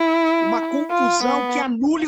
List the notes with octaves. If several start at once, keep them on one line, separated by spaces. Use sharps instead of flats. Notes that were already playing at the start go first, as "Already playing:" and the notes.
Already playing: E4
F4
B3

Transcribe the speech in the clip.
uma confusão que anule